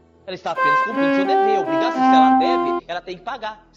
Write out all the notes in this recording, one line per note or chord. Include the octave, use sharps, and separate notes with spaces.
C5
C#4
G4
E4
C4
F4